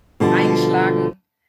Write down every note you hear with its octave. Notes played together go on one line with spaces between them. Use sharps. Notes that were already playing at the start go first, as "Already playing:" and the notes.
B2 D3 F3 G3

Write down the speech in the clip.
eingeschlagen,